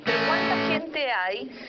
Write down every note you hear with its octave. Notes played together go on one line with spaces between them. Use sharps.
A3 C#4